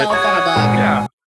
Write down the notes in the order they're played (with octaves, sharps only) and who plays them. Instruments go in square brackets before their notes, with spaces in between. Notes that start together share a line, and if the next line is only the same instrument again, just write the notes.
[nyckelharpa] F#4 D#6 [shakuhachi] C#5 [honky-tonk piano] C#6 G#6
[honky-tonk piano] G#1 [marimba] A#2 [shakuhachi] G#5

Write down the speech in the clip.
on a bug. Yeah,